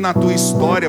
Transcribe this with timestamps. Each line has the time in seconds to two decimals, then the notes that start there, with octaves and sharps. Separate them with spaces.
0.15 B2 F#3 E4
0.55 B2 G3